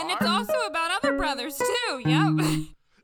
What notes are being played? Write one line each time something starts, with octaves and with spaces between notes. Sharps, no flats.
G#3
D#5
C#4
B4
D#3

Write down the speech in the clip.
And it's also about other brothers too. Yep.